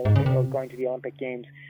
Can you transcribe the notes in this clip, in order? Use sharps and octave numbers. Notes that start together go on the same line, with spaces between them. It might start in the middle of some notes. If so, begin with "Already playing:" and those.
G#2
C#3
C3